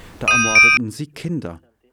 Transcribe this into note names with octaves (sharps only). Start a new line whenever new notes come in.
D#6 G6 D#7
D7